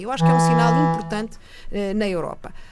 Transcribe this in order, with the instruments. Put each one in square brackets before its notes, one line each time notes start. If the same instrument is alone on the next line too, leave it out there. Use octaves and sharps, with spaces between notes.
[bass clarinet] E3